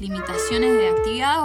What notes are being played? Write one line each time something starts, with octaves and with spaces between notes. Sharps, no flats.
D#5
F4
C#5
G#4
A4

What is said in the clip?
limitaciones de actividad